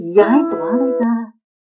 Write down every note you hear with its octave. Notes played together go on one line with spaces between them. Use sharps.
E4
B4